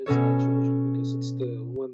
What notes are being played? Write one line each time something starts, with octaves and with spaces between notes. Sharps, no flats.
B2 C#4 A4 C#5